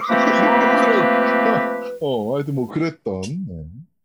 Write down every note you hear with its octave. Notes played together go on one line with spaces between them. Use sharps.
F3 A3 A#3 C4 G4 B4